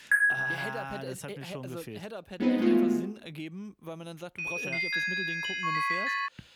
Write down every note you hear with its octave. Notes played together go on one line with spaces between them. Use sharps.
G#6
G#3 B3 C4 D#4 B4 C5
G#3 A3 B3 F4 F#4
D#7
C7
G#6
D#7
F#7
C#6
B6
B6
A6